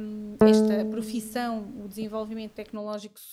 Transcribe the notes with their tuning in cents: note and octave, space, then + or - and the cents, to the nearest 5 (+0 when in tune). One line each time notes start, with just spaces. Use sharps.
A3 -30